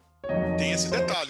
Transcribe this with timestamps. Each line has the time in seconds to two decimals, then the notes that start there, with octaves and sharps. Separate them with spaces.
0.24 C#5
0.29 F2 D#3 F#3 D#5
0.92 C5